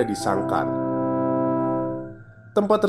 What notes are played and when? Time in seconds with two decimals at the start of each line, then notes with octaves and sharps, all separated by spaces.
0.20 C3 G3 C4 E4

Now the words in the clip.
di sangkar. Tempat